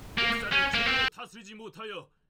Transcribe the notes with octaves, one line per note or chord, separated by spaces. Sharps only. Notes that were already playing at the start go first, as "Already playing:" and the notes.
A#3
C#4
A#3
C4